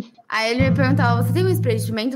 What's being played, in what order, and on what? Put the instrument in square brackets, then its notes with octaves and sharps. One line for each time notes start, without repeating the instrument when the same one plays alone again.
[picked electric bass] A2 E3 F3 A3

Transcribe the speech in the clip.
aí ele me perguntava: Você tem um spray de pimenta?